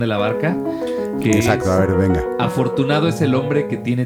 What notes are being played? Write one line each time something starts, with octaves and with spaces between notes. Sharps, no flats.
B3
G#3
C#3
E4
B3
G#3
C#3
E4
F#4
B3
F#3
A#4
F#4
B3
F#3
A#4
B3
G#3
A#2
A#2
B3
G#3
A#2